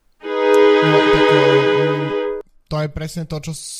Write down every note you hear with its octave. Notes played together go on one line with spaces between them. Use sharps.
D#4 G#4 B4